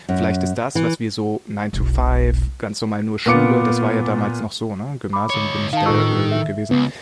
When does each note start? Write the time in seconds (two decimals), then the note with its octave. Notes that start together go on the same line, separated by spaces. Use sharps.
0.09 F#2
0.75 E3
1.73 E1 B1
3.26 A#2 B3 F4 D6 C#7
5.13 B5 D6
5.30 D2 C#5
5.73 D#3 F5 A5
5.86 A2 F4 A4 C#6 E6
6.31 E5
6.71 C#2 B3